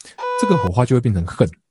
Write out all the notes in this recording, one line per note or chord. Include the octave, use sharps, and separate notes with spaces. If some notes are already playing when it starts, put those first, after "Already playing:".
B4